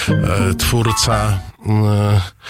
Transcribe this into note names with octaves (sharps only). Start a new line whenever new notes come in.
G#2 D#3 G3 A#4 C5 G6
A#2 A#3 F#4
A5 B5 C#6 E6
A#1 D#5 F#5 G5 F6 A6